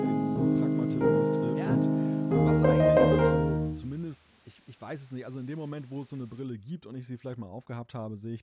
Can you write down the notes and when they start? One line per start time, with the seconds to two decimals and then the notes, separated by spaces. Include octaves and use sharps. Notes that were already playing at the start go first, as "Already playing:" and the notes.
Already playing: C3 D#3 G#3 C4 G#4
0.36 C3 D#3 G#3 C4
1.01 C3 D#3 G#3 C4 A#4
1.66 C3 D#3 G#3 C4
2.31 D#2 D#3 A#3 D#4 G#4
2.47 A#4
2.64 C5
2.80 D#5
2.96 D#2 D#3 A#3 D#4 C5
3.11 G#4
3.19 A#4